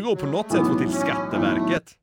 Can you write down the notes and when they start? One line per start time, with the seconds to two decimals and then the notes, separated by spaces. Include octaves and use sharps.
0.14 F#3
0.26 G#3
0.38 A3
0.50 B1 A2 E3 B3
0.91 C#4
1.27 G#3
1.32 B1 A2 E3 A3